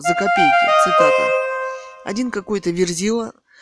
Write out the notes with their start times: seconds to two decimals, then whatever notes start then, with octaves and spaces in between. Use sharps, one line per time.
0.05 F5
0.16 F5
0.26 F5
0.37 G5
0.52 F5
0.68 D#5
0.84 D#5
0.99 C5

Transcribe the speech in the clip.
за копейки». Цитата. Один какой-то верзила